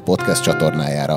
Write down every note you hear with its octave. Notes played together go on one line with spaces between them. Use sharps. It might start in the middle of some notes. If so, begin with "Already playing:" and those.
C3 F4
D#3 A3 D#4 F4 G4